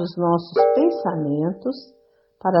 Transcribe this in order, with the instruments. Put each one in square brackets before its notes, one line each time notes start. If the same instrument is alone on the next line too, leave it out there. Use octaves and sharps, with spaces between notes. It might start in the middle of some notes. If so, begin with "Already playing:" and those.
[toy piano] G#4 A#4 C5 D5 G5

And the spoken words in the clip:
os nossos pensamentos para